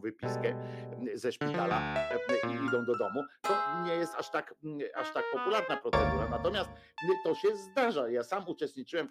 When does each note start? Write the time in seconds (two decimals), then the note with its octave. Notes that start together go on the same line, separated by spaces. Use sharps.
0.23 B2 G3 G#3 A4
1.41 D3
1.54 F3
1.71 D2
1.96 E5
2.11 B4
2.29 C#5
2.43 A#2
2.68 F6
2.94 E6
3.44 G#4 C5 E5
4.96 D#4
5.16 A#4
5.35 B3
5.53 C5
5.69 G#4
5.93 G#1 D2 A#3 C#5 A6 D7
6.98 A5